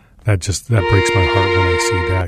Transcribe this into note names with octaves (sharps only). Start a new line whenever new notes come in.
F4 A#4